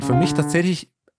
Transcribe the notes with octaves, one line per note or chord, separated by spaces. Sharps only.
C#3
F4
D3